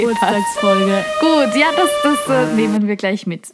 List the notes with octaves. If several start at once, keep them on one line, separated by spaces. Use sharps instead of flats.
A#5
D5
D#5
D5
D#3